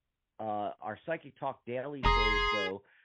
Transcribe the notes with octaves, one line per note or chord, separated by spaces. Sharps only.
F1 G#4 A#5 C6 D#6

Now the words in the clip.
Uh, our Psychic Talk daily shows, though,